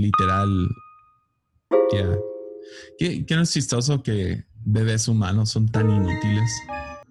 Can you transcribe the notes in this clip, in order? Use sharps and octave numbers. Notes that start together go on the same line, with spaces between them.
D#6
E4 F4 G4 G#4 C5 F5
D#4 A4 A#4
A#5 A#6 C7
D5 G#5 D#7